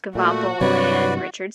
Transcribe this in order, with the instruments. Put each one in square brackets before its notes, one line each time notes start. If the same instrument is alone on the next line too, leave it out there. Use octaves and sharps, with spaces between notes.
[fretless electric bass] A#2 [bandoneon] A3 [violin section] F#4
[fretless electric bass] G2 C3 F#3 [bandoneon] B4 D5 [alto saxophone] C#5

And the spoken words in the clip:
Kvapil and Richard